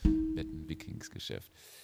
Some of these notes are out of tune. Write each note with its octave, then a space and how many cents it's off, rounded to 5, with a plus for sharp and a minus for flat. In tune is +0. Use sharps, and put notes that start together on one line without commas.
D#4 +30